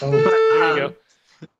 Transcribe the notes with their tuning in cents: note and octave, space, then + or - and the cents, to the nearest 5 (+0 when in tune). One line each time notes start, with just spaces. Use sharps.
A4 +15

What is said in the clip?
Oh, But There you go. um,